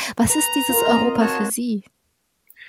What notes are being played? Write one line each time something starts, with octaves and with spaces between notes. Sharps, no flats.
B4 A#5
F4 A#4
C4 D#5
F#4 C#5 A5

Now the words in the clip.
Was ist dieses Europa für Sie?